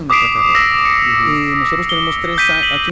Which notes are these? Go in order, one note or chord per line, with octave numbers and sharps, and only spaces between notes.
D6 D#6 B6 C7 D7
E6 A#6 B6
C#7
G7
G6 B6 D#7
B6 D#7 F#7